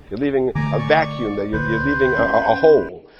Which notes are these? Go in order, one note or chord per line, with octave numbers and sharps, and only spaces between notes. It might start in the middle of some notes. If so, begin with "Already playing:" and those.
D3 A3 G#5 A#5 D6
D5 C#6
D2 B4 C5
C#4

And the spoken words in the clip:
You're leaving a vacuum there. You're, you're leaving a, a hole.